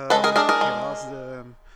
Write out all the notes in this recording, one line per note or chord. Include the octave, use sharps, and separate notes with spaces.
G#3 A4 B4
G#4 A#4
D4 G#4 A#4
G#4 A#4
G#3